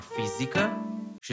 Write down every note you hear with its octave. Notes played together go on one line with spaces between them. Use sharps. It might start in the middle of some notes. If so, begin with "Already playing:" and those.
G4 A#4
G3 A3 D4 E4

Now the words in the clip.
fizică și